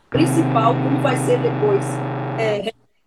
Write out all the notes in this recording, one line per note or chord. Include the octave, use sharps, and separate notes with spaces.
C3 D#3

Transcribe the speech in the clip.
Principal, como vai ser depois. É,